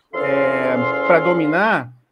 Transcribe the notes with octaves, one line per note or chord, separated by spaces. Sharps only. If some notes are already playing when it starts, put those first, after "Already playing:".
E2 F3 C#4 A4 F5 C6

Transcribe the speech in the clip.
é, para dominar,